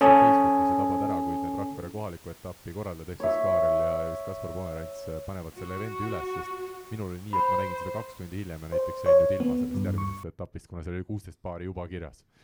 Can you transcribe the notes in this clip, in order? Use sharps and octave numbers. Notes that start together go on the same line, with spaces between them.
C#4 A4 G#5 D#6
C#5 E5
F#4
C5 B5
C5
C#5
B3
G2
C#6